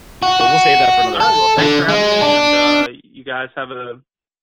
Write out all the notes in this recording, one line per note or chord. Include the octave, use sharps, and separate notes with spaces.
F#4
F#4
A4
D3
G#3
D4